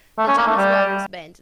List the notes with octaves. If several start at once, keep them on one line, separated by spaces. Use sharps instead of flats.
A3
C#4
A#3
A3
G3